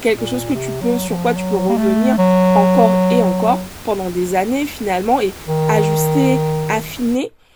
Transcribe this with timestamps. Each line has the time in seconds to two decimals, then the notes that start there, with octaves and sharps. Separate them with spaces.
0.12 A#2
0.54 C3
0.81 F#3
1.09 F3
1.36 F#3
1.69 A#3
1.77 A3
2.18 F#3
5.48 D#3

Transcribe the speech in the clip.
quelque chose que tu peux, sur quoi tu peux revenir encore et encore pendant des années finalement et ajuster, affiner